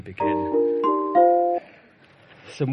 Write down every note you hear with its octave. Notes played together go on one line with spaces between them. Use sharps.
D#4 G4 A#4 D5 A#5
D4 F4 A#4
D#4 G4 D5 C6
F4 C5 F5